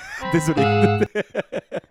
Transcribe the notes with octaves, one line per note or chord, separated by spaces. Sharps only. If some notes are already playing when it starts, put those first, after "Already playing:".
C4 B5
G#2 G#4 F5 F#5 E6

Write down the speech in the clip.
Désolé.